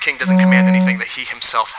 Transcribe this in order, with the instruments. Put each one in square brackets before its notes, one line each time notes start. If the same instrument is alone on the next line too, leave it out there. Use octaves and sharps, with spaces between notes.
[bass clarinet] F#3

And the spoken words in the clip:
king doesn't command anything that he himself